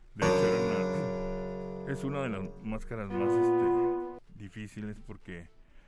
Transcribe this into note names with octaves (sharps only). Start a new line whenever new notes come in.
F#2 C#3 D4
A#2 B3 F4